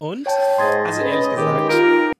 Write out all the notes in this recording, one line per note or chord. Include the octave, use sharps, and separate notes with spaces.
C#5 G5 A5
G#2 D#5 C6 G#6 A6
C#4 B4
D#3 G#3 G4
D#4 F4 A#4 F6 D7